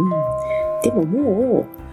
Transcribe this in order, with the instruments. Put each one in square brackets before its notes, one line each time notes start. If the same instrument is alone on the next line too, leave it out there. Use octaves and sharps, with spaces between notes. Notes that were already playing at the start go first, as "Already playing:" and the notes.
Already playing: [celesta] C6
D#5
D#5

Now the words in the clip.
うん、でもも